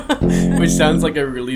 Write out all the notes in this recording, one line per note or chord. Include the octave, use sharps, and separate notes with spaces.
F1 F2